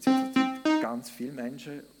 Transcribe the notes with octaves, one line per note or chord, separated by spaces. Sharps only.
C4
C4
D#4